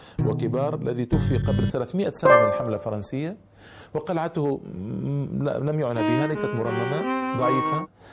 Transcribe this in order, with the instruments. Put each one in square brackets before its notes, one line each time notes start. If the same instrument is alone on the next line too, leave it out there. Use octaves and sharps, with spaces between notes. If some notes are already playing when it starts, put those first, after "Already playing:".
[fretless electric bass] B2 D#3
[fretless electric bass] F#1 C#3 F#3 [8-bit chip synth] G#2
[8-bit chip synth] G#2 G3
[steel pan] C5 D5
[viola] D#4
G#3
F#3 G4
C4
D#3 C#6